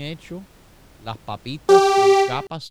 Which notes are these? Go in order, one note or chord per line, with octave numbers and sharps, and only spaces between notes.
G4